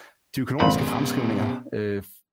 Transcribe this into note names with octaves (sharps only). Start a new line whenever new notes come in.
G#1 F2 A#2 B5
B2 C#4